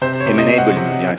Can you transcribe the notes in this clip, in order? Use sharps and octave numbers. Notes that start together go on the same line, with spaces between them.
C3 C5
C#5
C3
D#5
C3
F#5
C3